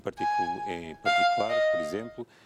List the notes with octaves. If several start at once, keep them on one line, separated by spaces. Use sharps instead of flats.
G#5
F5
D#5